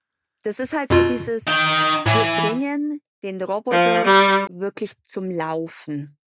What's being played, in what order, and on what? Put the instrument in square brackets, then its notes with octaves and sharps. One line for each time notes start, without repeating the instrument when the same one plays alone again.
[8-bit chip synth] F2 B2 F4
[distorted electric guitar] D#4 G5
[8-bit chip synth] A2 [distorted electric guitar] E3
[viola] F3
G3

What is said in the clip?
Das ist halt so dieses, wir bringen den Roboter wirklich zum Laufen.